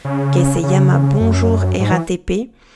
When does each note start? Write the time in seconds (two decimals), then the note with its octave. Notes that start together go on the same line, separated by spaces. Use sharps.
0.05 C#3
0.63 C#3
1.20 F#2
1.79 G#2
1.91 E3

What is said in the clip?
que se llama Bonjour RATP